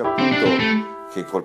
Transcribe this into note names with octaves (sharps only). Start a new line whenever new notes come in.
E4 G4
C4
D4
C4
A3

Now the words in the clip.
appunto che col